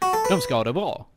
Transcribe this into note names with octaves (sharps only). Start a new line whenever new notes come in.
F#4
A4
B4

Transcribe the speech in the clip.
de ska ha det bra.